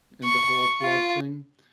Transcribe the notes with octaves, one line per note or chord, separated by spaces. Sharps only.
C#6
F4